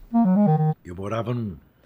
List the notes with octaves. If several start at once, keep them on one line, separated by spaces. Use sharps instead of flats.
A#3
F#3
G#3
D#3
D#3